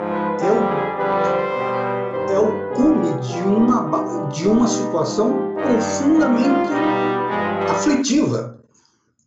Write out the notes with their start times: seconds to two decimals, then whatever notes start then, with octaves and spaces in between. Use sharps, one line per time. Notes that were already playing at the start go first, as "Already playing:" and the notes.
Already playing: G#2 F3
0.11 B4
0.40 F2 D3 G3 G4
0.68 G#4
0.97 F2 D3 G3 B4
1.26 C5
1.54 B2 G3
2.12 G2 D#3 G3 C5
2.40 B4
2.69 B2 G3 G#4
2.97 G#4
3.26 B2 G3 F4
3.55 D#4
3.84 B2 G3 D#4
4.12 D4
4.41 B2 G3 D#4
4.99 G#2 F3
5.28 G4
5.56 G2 D#3 G3 D#4
5.85 D4
6.13 G#2 D#3 G3 D#4
6.42 F4
6.71 B2 G3 D#4
7.00 B3
7.28 G2 F3 G#3
7.57 G3